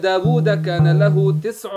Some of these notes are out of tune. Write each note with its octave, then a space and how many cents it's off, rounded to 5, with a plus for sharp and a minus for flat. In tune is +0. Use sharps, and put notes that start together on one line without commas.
D#3 +15
D#3 -40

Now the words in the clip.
داود كان له تسع